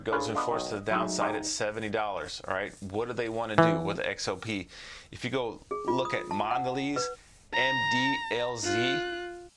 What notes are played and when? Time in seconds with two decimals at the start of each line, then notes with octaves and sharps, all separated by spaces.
0.12 C#4 D4 F4 G#4 A4 B4
0.35 B3 D4 F4 D#5
0.51 B1 D#3
0.91 F#3 G#3 A3 D#4 E4
1.21 G#2 C3 D#4
3.58 E3
5.71 G#4
5.88 F4
6.05 D#6
6.31 A5
6.51 F#5
6.96 B4
7.53 A#5
8.64 F4 F#6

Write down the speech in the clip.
goes in force to the downside at $70. All right. What do they want to do with XOP? If you go look at Mondelez, MDLZ,